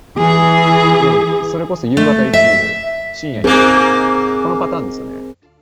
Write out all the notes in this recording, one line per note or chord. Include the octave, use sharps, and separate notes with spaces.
E3 G#4
A3
E5
G#2 A#3 C4 G#4 A#4